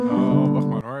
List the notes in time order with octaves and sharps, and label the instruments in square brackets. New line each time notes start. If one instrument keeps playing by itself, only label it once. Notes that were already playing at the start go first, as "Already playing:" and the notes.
Already playing: [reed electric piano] A#3 [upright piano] B3
[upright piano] D4
[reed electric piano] G3
[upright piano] D3